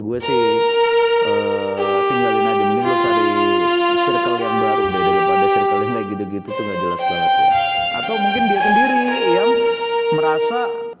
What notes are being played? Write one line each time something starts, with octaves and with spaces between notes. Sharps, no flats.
A#4
G4
F4
F4
G4
G4
C5
G5
F5
G5
G#5
A#4
A#4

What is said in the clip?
gue sih uh, tinggalin aja. Mending lo cari circle yang baru deh daripada circle yang kayak gitu-gitu tuh gak jelas banget ya. Atau mungkin dia sendiri yang merasa